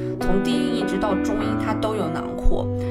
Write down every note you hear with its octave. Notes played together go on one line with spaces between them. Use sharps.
B3
D4
B3
D4
A2
A2
F4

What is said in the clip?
从低音一直到中音它都有囊括。